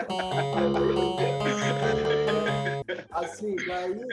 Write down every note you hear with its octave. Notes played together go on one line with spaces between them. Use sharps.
F#3
C#3
C#2
C#2
F#3
C#3
G#3
C#3
D2
D2
G#3
C#3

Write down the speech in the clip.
é, assim, daí.